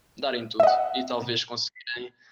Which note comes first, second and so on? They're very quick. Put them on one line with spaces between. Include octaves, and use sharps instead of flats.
E5 D#5 F#5